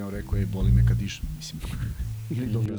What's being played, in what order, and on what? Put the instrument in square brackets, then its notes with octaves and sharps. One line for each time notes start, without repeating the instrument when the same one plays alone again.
[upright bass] C2
G#2
A#1
D3
D#3
B1
A2
A#2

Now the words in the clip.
on rekao, je, boli me kad dišem, mislim. ili dobio da.